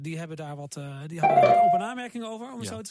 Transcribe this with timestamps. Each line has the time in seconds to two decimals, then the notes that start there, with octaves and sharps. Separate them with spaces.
1.23 G5
1.30 E5
1.36 F5
1.43 D5
1.49 F5